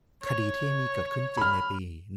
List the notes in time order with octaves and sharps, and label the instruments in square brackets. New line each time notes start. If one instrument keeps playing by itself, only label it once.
[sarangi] C#5
[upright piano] B5 F6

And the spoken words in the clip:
คดีที่มีเกิดขึ้นจริงในปี